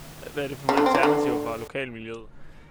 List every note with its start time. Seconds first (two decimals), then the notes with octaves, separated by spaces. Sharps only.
0.69 C#3
0.77 D3
0.86 C4
0.95 E3
1.03 D3